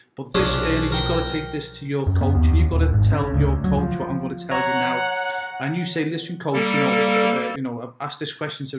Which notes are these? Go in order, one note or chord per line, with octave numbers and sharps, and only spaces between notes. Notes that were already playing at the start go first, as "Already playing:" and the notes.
B1 F3 C#4 D4 G#4
A#4 G5
F#2
B3
D#2
D#1
G#1
C#3
D2
F#3
F3
C#5 F#5 A#5
G3 A#3 A4